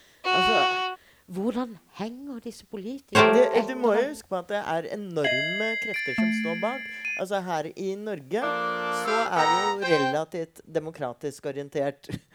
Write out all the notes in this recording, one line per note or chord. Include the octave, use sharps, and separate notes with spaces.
F#4
A3 G4 A#4 C5 C#5
D#5 E5 G#6 C7 F#7
A6 D7
A3
D#7
F3 A#3 D4 A4 D5
E4 G4 A4 C5 E5 F5
A#2 B3 A4 G5 A#5
C5 G5